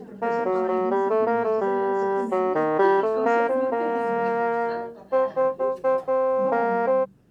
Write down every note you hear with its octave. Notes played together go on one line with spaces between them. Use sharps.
A#3
F#3
F#3
G3
A3
A#3
A3
G3
F#3
D#3
G3
A3
A#3
C4
A#3
C4
C4
C4
C4
C4
A#3
C4